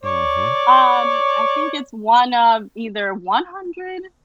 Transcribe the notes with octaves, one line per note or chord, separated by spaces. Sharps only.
C#5 D5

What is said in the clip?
hmm Um. I think it's one of either 100.